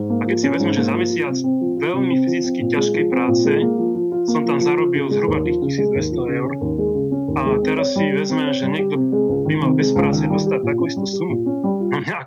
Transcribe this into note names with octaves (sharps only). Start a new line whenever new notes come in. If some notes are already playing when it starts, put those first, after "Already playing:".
Already playing: G#2
A#3
F3
C#4
G#2
A#3
F3
F4
C3
C4
F3
F4
C3
C4
F3
C4
A#2
G#3
F3
C4
A#2
G#3
A#3
F3
F3
F4
A#3
F3
F3
F4
C#3
G#3
D#2
F3
C#3
G#3
D#2
F3
C#3
C#4
D#2
G#3
C#3
C#4
D#2
G#3
C4
C#5
G3
G4
C4
C#5
G3
G4
C3
G#3
C#2
D#3
C3
G#3
C#2
D#3
G3
G4
A#2
C#4
G3
G4
A#2
C#4
G3
F4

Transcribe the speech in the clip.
a keď si vezme, že za mesiac veľmi fyzicky ťažkej práce som tam zarobil zhruba tých 1200 eur a teraz si vezme, že niekto by mal bez práce dostať takú istú sumu, No mňa